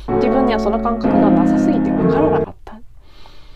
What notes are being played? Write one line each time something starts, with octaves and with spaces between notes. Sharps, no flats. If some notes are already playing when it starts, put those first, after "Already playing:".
A2 A3 C#4 F#4
C#2 C#3 F3 C4 D#4
F#2 D#3 A3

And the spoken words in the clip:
自分にはその感覚がなさすぎて分からなかった